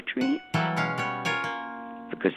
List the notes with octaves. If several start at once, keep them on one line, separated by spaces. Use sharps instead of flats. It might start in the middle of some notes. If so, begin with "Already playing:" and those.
F#5
E3 F#3 G3 A#3 A4
B2 G#3 C#4 F5
G3 B3 C#5
F4 A#4 C#5 G#5
A#3